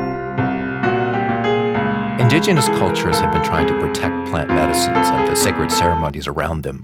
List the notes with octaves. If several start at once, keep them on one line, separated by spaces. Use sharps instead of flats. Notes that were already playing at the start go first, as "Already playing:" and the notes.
Already playing: C2 F4
C2
A#2 F#4
G4
A#2
G#4
C#2
C#2
A4
E3 G#4
A#4
C#2 A4
A4
F2 G#4
F2
F2 F4
F4
F2 A4
G#4
E2
A4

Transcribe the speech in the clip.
Indigenous cultures have been trying to protect plant medicines and the sacred ceremonies around them